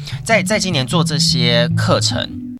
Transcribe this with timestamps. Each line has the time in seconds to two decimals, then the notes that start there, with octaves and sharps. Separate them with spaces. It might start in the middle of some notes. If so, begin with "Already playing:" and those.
Already playing: D3
0.12 B2
0.31 F#3
0.51 A3
0.72 B2
0.91 E3
1.11 E3
1.32 E3
1.52 E3
1.70 A2
1.91 D4
2.11 B3
2.30 D4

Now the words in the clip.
在在今年做这些课程。